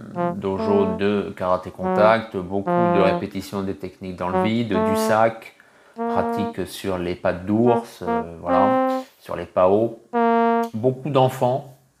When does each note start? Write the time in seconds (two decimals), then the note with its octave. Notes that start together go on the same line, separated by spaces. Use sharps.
0.17 F3
0.58 A3
1.83 F#3
2.67 F3
4.32 F#3
4.74 A3
5.99 A#3
7.66 A#3
8.07 A#3
8.48 C4
10.14 A#3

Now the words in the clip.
dojos de karaté contact, beaucoup de répétitions des techniques dans le vide, du sac, pratique sur les pattes d'ours, euh, voilà, sur les pao. Beaucoup d'enfants,